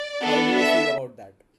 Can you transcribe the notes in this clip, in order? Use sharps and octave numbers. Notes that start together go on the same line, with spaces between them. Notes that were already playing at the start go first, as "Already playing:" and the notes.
Already playing: D5
B3 D4 A4
E5